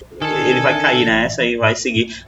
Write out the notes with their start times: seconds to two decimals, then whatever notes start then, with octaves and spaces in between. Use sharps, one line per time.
0.22 D3 D#3 A4 G#5 A5